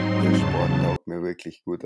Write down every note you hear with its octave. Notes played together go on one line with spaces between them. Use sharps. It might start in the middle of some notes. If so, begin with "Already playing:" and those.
Already playing: G#2 F#3 C4 D#4 C6
E2 C#3 F#3 A5